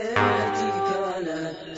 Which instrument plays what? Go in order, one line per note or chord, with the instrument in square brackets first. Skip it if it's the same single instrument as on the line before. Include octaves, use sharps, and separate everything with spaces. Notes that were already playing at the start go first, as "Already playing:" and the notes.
[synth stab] G#2 [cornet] G4